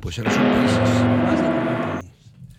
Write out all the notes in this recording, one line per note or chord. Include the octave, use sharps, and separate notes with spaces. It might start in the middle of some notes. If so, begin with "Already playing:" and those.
D#2 B2 G#3
F2 A2 B3
D#4 E4